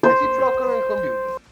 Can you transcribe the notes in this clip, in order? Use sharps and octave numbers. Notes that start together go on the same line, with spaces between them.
C5